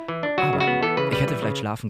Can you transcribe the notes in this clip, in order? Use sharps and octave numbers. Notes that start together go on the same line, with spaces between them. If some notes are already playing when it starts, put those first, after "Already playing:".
Already playing: E4
E3
D4
F#3 F#4
C#3
F#4
B3
E3 A4
C#3 B4
G3 B4
E3
C#3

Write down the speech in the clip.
arbeiten. Ich hätte vielleicht schlafen